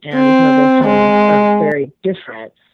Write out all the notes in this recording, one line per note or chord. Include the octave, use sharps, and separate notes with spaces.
C4
G#3